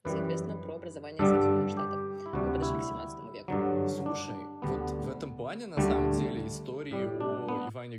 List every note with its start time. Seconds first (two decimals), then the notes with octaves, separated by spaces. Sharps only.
0.05 F#2 E3 G3 B4
1.19 G2 D3 G3 A4
1.77 G4
2.26 E4
2.33 D2 C3 G3 F#4
2.62 E4
3.48 G2 D3 F#3
4.06 D4
4.62 D2 D3 G3 B3
5.77 D2 D3 G3 A3
6.91 A2 G3
7.21 D4
7.49 B3